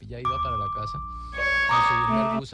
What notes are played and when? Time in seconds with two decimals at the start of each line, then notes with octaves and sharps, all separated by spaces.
0.25 D#2 D6
0.60 F#1
0.95 A#1
1.36 C#5
1.69 A#5 D6 D#6
2.09 A3